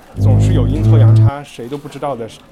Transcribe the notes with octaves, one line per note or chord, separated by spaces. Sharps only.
G#1
A2